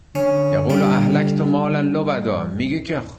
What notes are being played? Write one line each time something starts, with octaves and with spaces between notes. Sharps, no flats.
D3 C#4
G3 F4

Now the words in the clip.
یقول اهلک تو مالا لبدا. میگه که